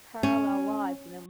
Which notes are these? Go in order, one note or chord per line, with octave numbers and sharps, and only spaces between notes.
C#4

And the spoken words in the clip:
parallel lives, and in